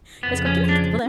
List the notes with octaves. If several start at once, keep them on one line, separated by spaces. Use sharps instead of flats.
F2 C#3 F3 B3
C#4
D4